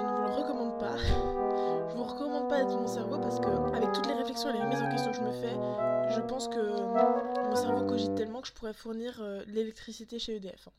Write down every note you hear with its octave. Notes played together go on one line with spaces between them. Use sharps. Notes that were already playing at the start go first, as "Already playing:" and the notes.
Already playing: B3 G#4
G#3
A#3
A#2
B3 G4
G#3
E3
B3
B3
G3
A#2
B3
D#2 G4
G4
G3
G#4
A#3
A#3
C#3 G5
G#5
B3 G5
B2
G#3
B2 E5
A#3
A#3
A#3
B3 E5
C#5
B3
C#5
G2 B4
A#4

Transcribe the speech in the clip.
ne vous le recommande pas. Je vous recommande pas d'être mon cerveau parce que, avec toutes les réflexions et les remises en question que je me fais, je pense que euh, mon cerveau cogite tellement que je pourrais fournir euh, l'électricité chez EDF.